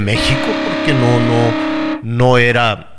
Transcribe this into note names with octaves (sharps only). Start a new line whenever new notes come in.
C#4 D#4